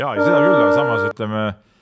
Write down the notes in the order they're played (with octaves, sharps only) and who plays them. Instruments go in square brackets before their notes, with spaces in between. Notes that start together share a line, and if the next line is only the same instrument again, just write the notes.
[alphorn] D4 [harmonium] A#4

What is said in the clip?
ja ei, seda küll, aga samas ütleme